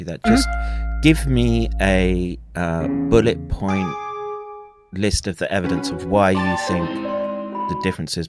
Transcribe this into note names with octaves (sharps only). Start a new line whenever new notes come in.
A1 F5
E2 C#3
G#4 D6
C#4 F#4 B4
D#4 G4 D5 A5 C6 A6
E4 C5 C6
G#3 C4 D#4
D5 C6
F#4 B5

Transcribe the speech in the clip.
you there. Mhm. Just give me a uh, bullet point list of the evidence of why you think the differences